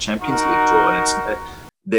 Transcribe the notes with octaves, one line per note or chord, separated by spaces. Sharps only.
D#4 F#4 A#4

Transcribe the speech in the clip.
Champions League draw, and it's they